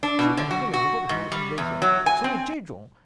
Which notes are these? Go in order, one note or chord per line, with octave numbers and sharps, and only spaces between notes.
D4
B2
D3
F#4
F#4
G#2
G3
E2
F#3
G#5
C4